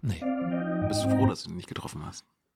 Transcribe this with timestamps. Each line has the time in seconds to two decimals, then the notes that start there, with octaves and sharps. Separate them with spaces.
0.21 C4 D5 F5
0.41 F3
0.51 D#5 G5
0.61 D#4
0.81 G#2 D#5 G5
1.01 C4
1.11 G5 A#5